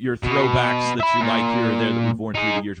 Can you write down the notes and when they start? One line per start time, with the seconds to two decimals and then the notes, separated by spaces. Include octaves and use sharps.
0.23 B2
1.00 E5 B5
1.20 A#2
2.34 D#4 G#4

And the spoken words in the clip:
your throwbacks that you like here or there that we've worn through the years.